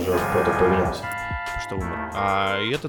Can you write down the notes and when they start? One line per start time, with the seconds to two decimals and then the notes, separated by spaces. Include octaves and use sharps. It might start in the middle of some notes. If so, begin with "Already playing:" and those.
0.11 E2 C#3 F3 G3 G#3 G#5
1.02 F5 A5 B5
1.80 D#2 A3 E4
2.15 A#4 C6